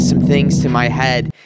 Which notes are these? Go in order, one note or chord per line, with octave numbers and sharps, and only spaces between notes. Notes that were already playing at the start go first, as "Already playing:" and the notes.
Already playing: F#1 E2 G3
D#3
B1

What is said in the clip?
some things to my head